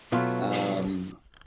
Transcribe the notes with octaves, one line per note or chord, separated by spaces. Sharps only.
B2 F#3 A3 F4